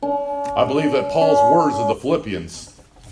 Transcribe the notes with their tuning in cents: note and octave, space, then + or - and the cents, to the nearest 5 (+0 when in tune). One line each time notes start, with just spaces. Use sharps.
C#4 +45
C#4 +40